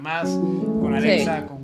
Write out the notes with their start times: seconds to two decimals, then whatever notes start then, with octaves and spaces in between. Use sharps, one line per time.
0.22 F#3 C#4
0.41 E3
0.61 G#3 A3
0.81 F#2
1.01 D4
1.19 G#4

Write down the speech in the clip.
más con Sí. Alexa, con